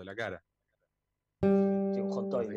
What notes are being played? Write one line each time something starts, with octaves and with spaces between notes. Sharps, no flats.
G3